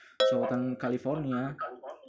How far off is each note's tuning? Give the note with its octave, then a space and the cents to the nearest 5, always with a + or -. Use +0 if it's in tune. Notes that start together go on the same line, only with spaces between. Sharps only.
C5 +0 D#5 +35 E6 +0